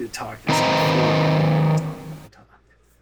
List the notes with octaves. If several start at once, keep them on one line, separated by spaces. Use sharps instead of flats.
D#3 C4 D#4 B4 C5 A#5